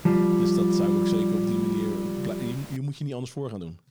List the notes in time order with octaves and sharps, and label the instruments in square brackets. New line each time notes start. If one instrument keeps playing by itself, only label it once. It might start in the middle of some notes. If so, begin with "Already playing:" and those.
[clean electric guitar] F3 G3